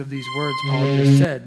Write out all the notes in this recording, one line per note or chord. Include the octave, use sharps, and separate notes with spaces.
C6
C#3